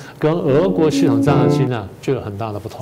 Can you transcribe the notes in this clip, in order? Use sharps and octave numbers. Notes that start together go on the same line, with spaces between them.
F#2
C#4
F2 D3